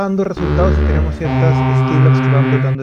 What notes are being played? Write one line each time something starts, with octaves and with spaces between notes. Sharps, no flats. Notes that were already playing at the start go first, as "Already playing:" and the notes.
D2
C3